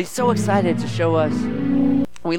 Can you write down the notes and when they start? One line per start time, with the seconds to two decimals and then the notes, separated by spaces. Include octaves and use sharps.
0.14 A2 F3 G#3 A3
0.48 B2 F#3 A#3
0.81 A2 F#3
1.14 F#2 D#3 G3 A3 B3
1.48 E2 C#3 F#3 B3 C#4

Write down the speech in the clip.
he's so excited to show us. We